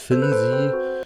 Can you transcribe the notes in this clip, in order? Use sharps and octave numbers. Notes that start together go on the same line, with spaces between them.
A4 C5
B4
A4 C5
C4 C5
F#4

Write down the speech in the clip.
finden sie